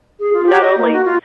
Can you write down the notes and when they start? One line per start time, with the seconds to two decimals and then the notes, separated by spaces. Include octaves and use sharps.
0.19 G#4
0.34 F4
0.46 G4
0.61 D#5
0.77 A#3
0.93 F#4
1.05 F4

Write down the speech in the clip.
Not only